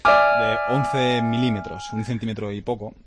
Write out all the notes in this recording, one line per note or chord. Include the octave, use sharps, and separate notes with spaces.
D5 E5 G#5 D6 F6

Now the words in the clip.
De 11 milímetros, un centímetro y poco.